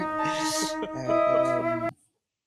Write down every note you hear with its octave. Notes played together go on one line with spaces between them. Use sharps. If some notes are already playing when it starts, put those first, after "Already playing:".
Already playing: D#4
A5
E4 D#5